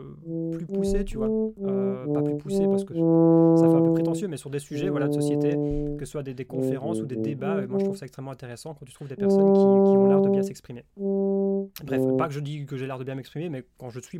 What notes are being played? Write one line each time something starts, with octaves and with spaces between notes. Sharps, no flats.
E3
G3
A3
G3
D3
G3
E3
D3
C3
A2
A2
G3
G3
G3
G3
C3